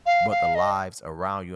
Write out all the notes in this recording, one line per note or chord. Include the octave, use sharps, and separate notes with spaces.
F5
F5
D#5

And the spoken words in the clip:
but the lives around you.